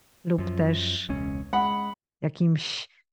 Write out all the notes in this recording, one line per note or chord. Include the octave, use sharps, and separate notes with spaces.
F#2 F3
E1 C#2 C#4
G#3 F#5 B5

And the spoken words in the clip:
lub też jakimś